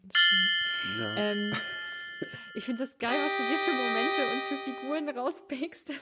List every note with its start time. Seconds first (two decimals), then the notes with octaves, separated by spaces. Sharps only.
0.15 F6 A6 C7 F#7 G7
3.07 G4 D#5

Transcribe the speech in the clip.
Schön. Ja. Ähm, ich finde das geil, was du dir für Momente und für Figuren rauspickst.